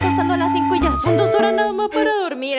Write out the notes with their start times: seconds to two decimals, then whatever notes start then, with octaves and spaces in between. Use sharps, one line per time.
0.01 G2 C#4 A5
0.42 A5
0.81 C#2 D#6
1.06 A#2 A4 E5
1.39 A#3
1.93 D#4 D5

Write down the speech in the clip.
costando a las 5 y ya son dos horas nada más para dormir.